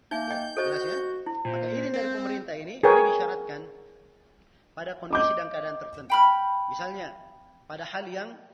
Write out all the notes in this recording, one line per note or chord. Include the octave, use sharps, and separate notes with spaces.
A#3 D#4 E5 G#5 G6
D#5 G5
F#4 A4 C5 D#5
E4
A#2 C5
C4
G#4 A#4 B4 C#5 G5 G#5
D#5 D6 G6
G5 B5 F6